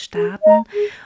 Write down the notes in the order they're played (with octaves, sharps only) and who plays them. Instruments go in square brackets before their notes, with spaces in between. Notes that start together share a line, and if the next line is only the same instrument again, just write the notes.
[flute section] G#4
D#5 A#5
G#4